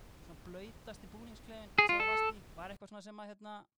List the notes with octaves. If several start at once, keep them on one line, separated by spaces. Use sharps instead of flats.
G#4
F4
A4